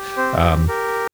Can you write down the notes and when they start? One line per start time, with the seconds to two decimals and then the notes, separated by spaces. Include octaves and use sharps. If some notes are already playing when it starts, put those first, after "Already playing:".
Already playing: G4
0.17 C4 C5
0.42 G4
0.68 G4 A#4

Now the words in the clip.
Um,